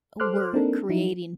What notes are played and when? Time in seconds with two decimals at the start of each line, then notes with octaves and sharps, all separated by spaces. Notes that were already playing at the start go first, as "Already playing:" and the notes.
0.20 A4 C5 C6 D6 F6 F#6
0.53 A#3 C4 D4 D#4 A4 A#4
0.89 F3 D#4 E4